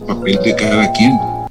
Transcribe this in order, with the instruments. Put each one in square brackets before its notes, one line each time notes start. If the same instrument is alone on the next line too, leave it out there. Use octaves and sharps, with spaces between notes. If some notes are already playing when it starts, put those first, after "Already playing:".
Already playing: [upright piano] A#1 A#2 G#3 B3
A#2
[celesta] B4
[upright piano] A#1 [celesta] C#5
[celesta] D#5
[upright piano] B3
[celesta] E5
[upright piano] G#3 [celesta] G5
[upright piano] A#2
[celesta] G#5
[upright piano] A#1